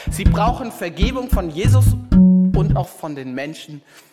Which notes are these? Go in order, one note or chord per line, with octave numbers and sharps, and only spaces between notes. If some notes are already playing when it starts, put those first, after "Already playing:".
D#3
E3
E4
C#4
C4
G#2
B3
F#3
D#3
C#3